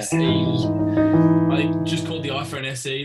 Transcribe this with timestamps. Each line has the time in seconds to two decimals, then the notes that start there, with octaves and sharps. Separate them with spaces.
0.12 E3
0.28 G#2
0.46 G#2
0.63 D#4
0.79 D#4
0.97 D#4
1.13 E3